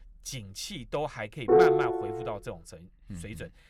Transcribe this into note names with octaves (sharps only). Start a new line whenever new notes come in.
F4 F#4 A4